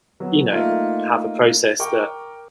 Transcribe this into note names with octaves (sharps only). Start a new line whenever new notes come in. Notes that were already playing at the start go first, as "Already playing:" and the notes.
F#3 B3
A3 A#3 D#4 F4
A#4 G5 C#6 D6